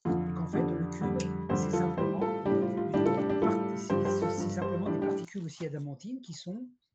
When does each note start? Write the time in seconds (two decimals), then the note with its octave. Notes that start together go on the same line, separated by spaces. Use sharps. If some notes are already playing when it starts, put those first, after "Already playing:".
0.05 F2 D3 F3 F4
0.53 F2 D3 F3 D4 G4
1.01 F2 D3 G3
1.49 F2 D3 G3 G4 C5
1.73 F4 A4
1.97 A2 G3 G4 C5
2.21 F4 A4
2.45 A2 G3 D4 G4
2.62 F4
2.77 F4
2.94 A2 G3 D4 G4
3.06 F4 A4
3.17 D4 G4
3.29 D4 G4
3.42 A2 G3 F4 A4
3.90 G2 F3 G4 C5
4.05 G4 C5
4.22 F4 A4
4.38 G2 F3
4.62 G4 C5
4.86 A2 G3 D4 G4
5.02 D4 G4